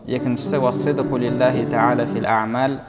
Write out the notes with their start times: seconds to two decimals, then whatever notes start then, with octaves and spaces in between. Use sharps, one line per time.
0.14 C#3
0.18 B2 D4
0.38 A2 C#3
0.46 G3
0.55 C#3
0.58 B2 D3
0.73 D4
0.79 D3 F#3
0.99 C#3 E3 D4
1.26 D3 F#3 D4
1.47 A3
1.53 D3 E3 G3
1.81 D4
2.08 G3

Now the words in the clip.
екіншісі фил